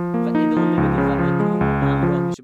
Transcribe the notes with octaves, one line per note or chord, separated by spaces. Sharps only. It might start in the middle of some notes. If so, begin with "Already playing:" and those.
Already playing: F3
A#3
D#4
F3
C#2
C#3
F3
G#3
C#2
C#3
F3